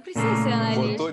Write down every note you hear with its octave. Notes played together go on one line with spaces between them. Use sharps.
A#2 C#3 A3 A#3